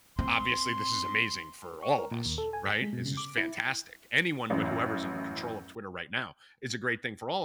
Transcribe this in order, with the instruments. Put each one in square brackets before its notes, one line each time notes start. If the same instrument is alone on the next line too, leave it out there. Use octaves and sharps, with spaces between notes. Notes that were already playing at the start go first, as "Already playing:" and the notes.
[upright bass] C4 [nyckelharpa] C6
[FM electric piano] C#6
A#4
A#2
D#2
A4
G#5
B6
G#3
B2
C#3
D6
E4
[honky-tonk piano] A1 F#2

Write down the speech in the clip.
obviously this is amazing for all of us, right? This is fantastic. Anyone but whoever's in control of Twitter right now is a great thing for all